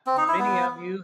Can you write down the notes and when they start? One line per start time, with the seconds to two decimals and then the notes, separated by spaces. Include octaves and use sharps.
0.07 C4
0.17 D#4
0.28 E4
0.39 B3